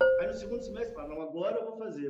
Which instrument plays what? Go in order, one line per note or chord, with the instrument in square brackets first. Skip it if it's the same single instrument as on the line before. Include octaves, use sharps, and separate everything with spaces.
[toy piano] C5